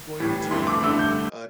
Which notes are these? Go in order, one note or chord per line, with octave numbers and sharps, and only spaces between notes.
A2 E3 G3
F2 E3 A3 C6
D6
G2 D3 A3 E6
G6